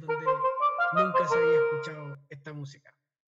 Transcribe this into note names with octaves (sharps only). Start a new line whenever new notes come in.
A#4
C5
C5
D5
F5
D#5
C5
A#4